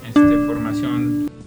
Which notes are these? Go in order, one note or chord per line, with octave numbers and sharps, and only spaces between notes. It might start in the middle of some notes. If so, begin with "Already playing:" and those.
D4